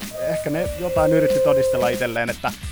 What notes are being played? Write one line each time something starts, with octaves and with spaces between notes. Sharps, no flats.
D#5
D5
C5